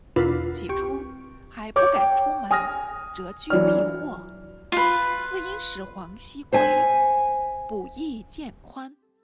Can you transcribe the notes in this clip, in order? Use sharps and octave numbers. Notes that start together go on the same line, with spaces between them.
E2 B2 D4 F4 A#4 B4
C2 G4 C#6
C#5 D6 G6
G5
G#5 D#6 F6 A#6
E3 F#3 D4 F6
F4 B4
C5 E5 G#5